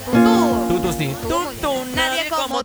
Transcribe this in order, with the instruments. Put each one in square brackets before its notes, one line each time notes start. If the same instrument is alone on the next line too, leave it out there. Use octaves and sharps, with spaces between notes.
[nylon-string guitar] A#3 C#4 F4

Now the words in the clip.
Tú, tú. Tutu sí. Tutu, Nadie como